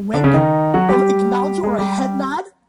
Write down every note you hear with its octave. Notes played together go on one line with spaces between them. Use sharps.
D3 D4
C#3 C#4
D#3 D#4
F#3 F#4
G3 G4
G#3 G#4
G3 G4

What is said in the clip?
wink? or acknowledge you or a head nod